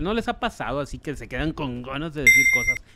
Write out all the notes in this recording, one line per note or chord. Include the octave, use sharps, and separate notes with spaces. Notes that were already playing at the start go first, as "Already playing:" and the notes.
C7